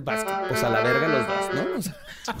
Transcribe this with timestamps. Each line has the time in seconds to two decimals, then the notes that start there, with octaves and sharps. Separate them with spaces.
0.09 A3
0.26 G3
0.42 F#3
0.53 A3
0.64 G3
0.75 A3
0.84 A#3
1.06 A3
1.28 G3
1.49 F#3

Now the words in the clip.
básquet. Pues a la verga los dos, ¿no? O sea,